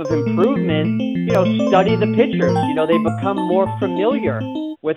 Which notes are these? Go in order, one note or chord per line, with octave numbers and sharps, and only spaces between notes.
C5
A#2 A#4
A3
C4
F3
A#2
A3
C4
F3
A#2 C5
A3
C4 D5
C5
F3 D5
A#2 A4
A3
C4
F3
C5
A2 A#4
G5
C4 A5
D#4 A5
A3 C6
A2 F5
C4
D#4 A5
A3
A2 A5
C4
D#4
A3
A2
C4
D#4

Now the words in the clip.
of improvement, you know, study the pitchers. You know, they become more familiar with